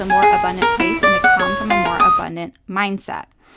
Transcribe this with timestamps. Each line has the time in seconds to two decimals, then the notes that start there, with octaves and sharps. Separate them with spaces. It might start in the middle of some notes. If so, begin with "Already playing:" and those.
0.10 G#5
0.22 G#4
0.62 A#4
0.80 E4
1.03 D5
1.24 F#5
1.39 C#5
1.70 F4
1.85 A#4
2.00 D#6